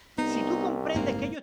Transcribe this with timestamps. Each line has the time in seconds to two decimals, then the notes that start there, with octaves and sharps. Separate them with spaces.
0.18 C2 B3 D#4
0.95 F#1 G#2 A#3 C4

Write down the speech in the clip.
si tú comprendes que ellos